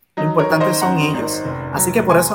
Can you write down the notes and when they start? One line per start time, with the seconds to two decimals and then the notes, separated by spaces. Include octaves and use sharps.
0.17 F#3 D#4
0.39 A#4 C#5
0.50 D#3
0.60 C5 D#5
0.81 F#2 F#5 A#5
1.14 G#1
1.45 F1
1.77 F#3
2.09 G#5 C6